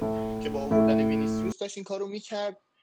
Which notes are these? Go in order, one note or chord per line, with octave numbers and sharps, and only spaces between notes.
A2 A3 E4
A2 A3 E4